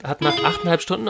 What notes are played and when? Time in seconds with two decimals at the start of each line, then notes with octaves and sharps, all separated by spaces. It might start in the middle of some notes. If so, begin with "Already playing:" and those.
0.22 E4
0.30 F5
0.37 G#4